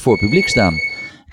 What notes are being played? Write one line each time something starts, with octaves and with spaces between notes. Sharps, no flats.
C#7